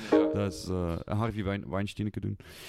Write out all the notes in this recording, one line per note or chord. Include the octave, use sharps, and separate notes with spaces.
D#4 G#4 A#4 C#5 D#5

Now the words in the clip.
Ja. Dat is eh, Harvey Wein Weinstein doen.